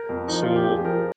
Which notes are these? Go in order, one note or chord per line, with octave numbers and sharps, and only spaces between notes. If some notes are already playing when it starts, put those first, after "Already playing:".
Already playing: A#4
F2
F3 D#4
F3 F4
G4
F2 G#4
F3 A#4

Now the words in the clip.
So